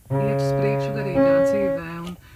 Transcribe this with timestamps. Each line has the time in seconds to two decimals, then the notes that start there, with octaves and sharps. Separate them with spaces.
0.10 C#3
1.15 C#4